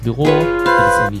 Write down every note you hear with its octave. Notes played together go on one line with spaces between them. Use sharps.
F4 G#4 B4 C#5
B4 C5 F5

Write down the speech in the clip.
Büro? Wird es irgendwie